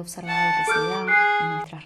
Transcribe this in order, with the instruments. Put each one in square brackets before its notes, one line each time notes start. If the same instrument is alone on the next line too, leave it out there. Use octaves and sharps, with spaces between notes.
[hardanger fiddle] F#5 A5
[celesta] A4 F6 G6 [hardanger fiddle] D6
[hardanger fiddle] G#4 [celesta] F#6 C7